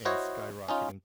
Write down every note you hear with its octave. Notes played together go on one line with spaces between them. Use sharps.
E4 F#4 C5 C#5 D#5
C#4 D#4 F4